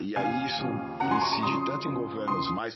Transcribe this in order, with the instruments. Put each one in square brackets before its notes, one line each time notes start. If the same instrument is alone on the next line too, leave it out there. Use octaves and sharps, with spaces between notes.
[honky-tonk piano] D#2 C#3 F3 F5 G#5
D#2 C#3 F3
F#2 C#3 F3 F#5 A#5
G#5 C6
A#5 C#6
A#5 C#6
F#2 C#3 F3 C6 D#6
C#2 C#3 F3
C#2 C#3 F3 C6 D#6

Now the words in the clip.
e aí isso incide tanto em governos mais